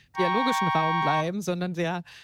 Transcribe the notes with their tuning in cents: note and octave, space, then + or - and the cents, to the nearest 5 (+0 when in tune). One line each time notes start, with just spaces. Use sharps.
G5 +0 A#5 +5 C#6 +0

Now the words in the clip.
dialogischen Raum bleiben, sondern sehr